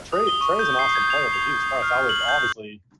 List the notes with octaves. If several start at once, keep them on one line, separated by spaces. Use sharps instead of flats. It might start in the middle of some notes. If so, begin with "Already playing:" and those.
D#6
G7
C#6
G6
C7
G#6
F7
F7
F6
F#7
G6